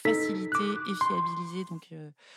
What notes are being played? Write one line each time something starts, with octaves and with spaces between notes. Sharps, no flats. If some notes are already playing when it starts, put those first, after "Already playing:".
D#4 A4 B6
D6 F#6
C6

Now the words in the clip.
faciliter et fiabiliser donc euh,